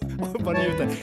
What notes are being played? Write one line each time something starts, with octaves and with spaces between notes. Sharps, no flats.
C2
F#3
E2 G#2
E3 C#5 A5
D1 G1 D#2 B4
A2 D3 A3 C4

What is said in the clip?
och bara njuter.